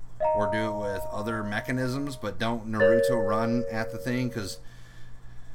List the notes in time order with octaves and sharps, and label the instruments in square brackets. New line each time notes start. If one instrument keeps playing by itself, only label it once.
[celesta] D#5 F5 A#5
A#4 C#5 A6